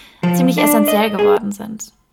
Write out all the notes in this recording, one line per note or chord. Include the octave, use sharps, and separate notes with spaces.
F3
D4
D#5
G#4